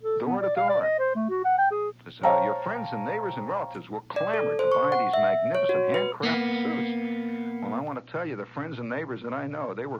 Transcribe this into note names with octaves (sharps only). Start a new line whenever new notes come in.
A4
B3
D5
F5
D5
D#5
C5
A3
F#4
F#5
G5
G#4
C5 C#5 F5 G5 A5 A#5
D5
A4
C5
C#6
F#5
E5
C#5
F#4
B4
A#3 B3